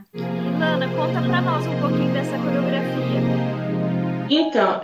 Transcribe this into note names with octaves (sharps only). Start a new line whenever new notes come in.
C3 F3 A#3 G#4
C5
D#5
D#4
G4
D#4
C3 F3 G#3 D#4
F4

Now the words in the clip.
aqui. Lana, conta para nós um pouquinho dessa coreografia. Então,